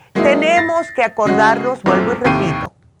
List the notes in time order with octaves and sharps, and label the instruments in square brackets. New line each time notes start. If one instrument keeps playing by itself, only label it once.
[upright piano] F#3 G#3 A#3 D#4 E4
A6 A#6 C7
C#3 G#3 F#4
A#1 F#2 A3 C4 F4 D6
D#2 A2 C3 G5 C7 D#7